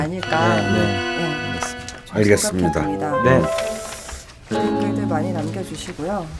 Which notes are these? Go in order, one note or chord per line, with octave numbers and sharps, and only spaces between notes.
B3 F4 E5 F#6
G#5
G2
C5
G3
E5
A3
A2 G#3 C#4